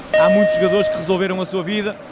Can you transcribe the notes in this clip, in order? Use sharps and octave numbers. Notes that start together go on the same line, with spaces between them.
D#5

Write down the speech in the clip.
há muitos jogadores que resolveram a sua vida